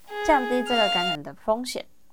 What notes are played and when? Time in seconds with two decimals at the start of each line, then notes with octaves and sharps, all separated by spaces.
0.10 G#4
0.68 F5 F6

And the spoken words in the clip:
降低这个感染的风险。